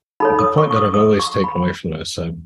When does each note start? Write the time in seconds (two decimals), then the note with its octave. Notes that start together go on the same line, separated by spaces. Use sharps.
0.20 D#4 A4 C#5 B5
0.39 D#6
0.58 C#6
0.71 C#6
0.76 D#6
0.94 D#6
1.20 C#6
1.44 B5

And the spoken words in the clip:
the point that I've always taken away from this, I,